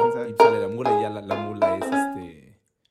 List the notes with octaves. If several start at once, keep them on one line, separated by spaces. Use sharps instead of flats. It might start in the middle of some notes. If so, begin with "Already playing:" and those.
Already playing: A#4
A#4
G#4
F4
E4
C4
C#4